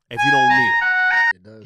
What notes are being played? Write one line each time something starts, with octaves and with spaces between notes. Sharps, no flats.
G#5
A#5
F#5
A#5